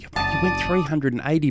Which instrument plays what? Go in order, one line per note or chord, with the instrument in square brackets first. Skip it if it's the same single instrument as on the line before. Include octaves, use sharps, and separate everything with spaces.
[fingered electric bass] F#1 [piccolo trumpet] D5 [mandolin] A5 [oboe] D#6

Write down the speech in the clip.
Mate, you went 380